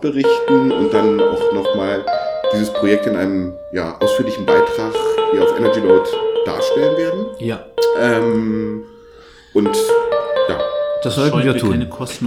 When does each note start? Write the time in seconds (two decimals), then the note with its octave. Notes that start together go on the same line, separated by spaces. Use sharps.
0.24 A#4
0.48 A#4
0.71 A4
0.95 A4
1.19 A#4
1.41 A#4
1.65 C5
2.07 F5
2.13 D#5
2.44 C5
2.75 D5
4.01 C5
4.48 A#4
4.95 A4
5.18 A4
5.42 A#4
5.65 C5
5.90 A#4
6.13 A4
6.36 A#4
6.60 C5
6.71 A#4
6.83 C5
7.78 A#4
9.66 A4
9.89 A#4
10.12 D5
10.36 C5
10.60 D5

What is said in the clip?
berichten und dann auch nochmal dieses Projekt in einem ja, ausführlichen Beitrag hier auf Energy Load darstellen werden. Ja. Ähm, und ja. Das sollten wir tun. keine Kosten